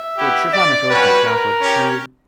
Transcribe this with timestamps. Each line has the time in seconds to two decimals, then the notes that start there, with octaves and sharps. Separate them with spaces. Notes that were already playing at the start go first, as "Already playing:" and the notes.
Already playing: E5
0.18 B3 E4 G4
0.54 D5
0.90 G3 C#4 F#4 B4
1.25 A#4
1.61 C#4 G4